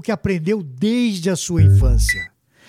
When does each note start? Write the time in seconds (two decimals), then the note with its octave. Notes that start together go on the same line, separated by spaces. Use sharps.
1.59 G2
1.81 G#1
2.09 B6